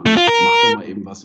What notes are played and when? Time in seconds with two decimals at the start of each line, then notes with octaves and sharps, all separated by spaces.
0.06 A3
0.17 F4
0.27 A#4